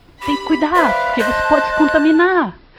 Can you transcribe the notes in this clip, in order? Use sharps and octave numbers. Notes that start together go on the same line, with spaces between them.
G4 B5
B4 C5 D5 E5 F5
C5 D#5 A5 F#6
F#6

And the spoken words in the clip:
tem que cuidar, porque você pode se contaminar.